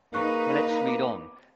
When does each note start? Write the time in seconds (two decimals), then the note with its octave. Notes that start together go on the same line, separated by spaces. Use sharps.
0.14 A#3 D#4 G#4 B4 C#6 F#6
0.88 D6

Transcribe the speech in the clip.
Well, let's read on